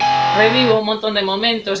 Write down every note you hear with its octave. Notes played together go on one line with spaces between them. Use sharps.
C3 G#5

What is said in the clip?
revivo un montón de momentos.